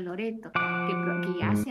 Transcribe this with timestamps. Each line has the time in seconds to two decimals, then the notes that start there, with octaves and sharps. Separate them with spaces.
0.55 F3 F#5 D6
1.42 G#2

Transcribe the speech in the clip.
Loreto, que, que ya se